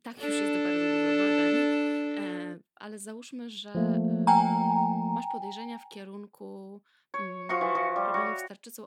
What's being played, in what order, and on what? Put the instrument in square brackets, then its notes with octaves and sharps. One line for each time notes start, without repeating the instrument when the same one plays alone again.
[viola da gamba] D4 A4
[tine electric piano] F3 A3 A#3
[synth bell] G5 G#5 A#5
[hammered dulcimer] C#5
F3 F#4 F5 C#6
E3
F3
G3
F#4 C#5